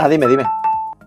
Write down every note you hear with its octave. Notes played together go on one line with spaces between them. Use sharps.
E6
A5
A5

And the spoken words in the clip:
Ah, dime, dime.